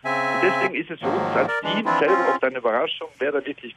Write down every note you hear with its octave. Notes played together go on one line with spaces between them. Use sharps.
C#3 C4 E5 G#5
G#2 D#3 F3 F#3 A#3
A#4 D5
E3 G#3 D4
E3 F3 C4 D4 E4 F4
C4 C#4 F4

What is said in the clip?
Und deswegen ist es für uns als Team selber oft eine Überraschung, wer da wirklich